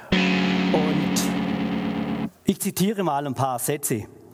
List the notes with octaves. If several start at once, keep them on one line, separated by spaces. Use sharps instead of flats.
D2 C#3 F#3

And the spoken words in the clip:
Und ich zitiere mal ein paar Sätze.